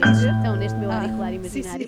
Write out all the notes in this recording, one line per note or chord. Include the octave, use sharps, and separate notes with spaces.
A2 G6